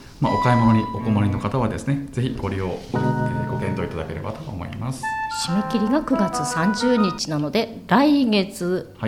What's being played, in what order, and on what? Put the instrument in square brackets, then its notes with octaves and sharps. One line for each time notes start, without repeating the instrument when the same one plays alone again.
[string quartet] B5
B2
[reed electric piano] B2 D3 G#3 D#5 A#5 F#6
[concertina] A5
F6
C4
E4
B3
B4
A#4
D#6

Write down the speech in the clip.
まあ、お買い物にお困りの方はですねぜひご利用ご,、えー、ご討いただければと思います。締め切りが9月30日なので来月